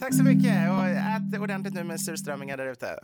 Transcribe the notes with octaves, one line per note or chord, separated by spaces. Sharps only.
D#3 G3 C4